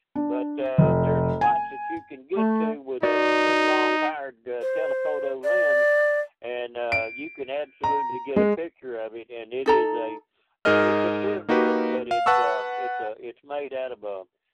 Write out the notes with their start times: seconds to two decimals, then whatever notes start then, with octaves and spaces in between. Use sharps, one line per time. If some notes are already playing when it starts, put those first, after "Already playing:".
0.16 D4
0.78 F1
1.41 G#5
2.37 A3
3.03 D#4 F#4 B4 D5
4.62 C5
5.44 D5
6.92 D7
7.84 A#5
8.36 G#3
9.66 D#4 A4 A#5
10.65 G#2 D#4 G#4 A#4 D#5 F6
11.49 A#3 D#4 F#4 G4 B4
12.11 F5
12.26 B4 F#5 A5 C#6 E6